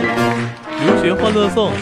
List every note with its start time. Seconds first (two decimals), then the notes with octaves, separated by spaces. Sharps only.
0.04 B6
0.88 G#2 G3 B3 E4 B4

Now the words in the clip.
留学欢乐颂